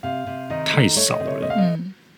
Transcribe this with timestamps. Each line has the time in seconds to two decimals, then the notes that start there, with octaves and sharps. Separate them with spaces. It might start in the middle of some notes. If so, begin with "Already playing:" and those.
0.03 C3 F5
0.27 C3
0.50 D#3 D#5
0.73 A3
0.96 A3 C#5
1.11 D#5
1.20 C3
1.27 C#5
1.42 A3 D#5
1.50 F5
1.58 D#5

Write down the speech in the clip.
太少了。嗯，